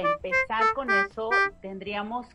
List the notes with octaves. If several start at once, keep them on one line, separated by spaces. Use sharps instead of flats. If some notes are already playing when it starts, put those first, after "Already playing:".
D5
C5
A4
G4
G4